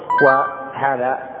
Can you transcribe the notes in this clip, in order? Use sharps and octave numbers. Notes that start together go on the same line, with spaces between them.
B5
G6
D6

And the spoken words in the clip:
وهذا